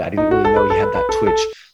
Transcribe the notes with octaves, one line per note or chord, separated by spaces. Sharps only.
D#4
F#4
A4
B4
A4
B4
B4
A4
A4